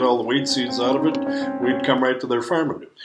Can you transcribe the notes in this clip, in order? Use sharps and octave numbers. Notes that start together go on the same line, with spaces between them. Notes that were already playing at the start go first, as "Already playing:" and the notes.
Already playing: C4 D#4
C#4
C4
C#4
C4
C#4
C4 D#4
C#4
C#4
C4
C4
C#4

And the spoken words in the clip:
all the weed seeds out of it. We'd come right to their farm and do.